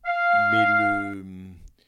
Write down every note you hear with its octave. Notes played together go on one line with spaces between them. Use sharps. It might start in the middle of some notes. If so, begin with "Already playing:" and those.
F5